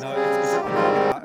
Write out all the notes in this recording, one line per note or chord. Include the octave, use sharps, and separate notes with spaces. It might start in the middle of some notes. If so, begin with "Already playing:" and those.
Already playing: C#3 G3 C4
G#4
F4
G#2 D#3 G3 C4 G4
F4